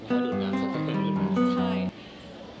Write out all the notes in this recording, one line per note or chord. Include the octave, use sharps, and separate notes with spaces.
B3
G2
C4
D#3
G3
F#2
B3
F#2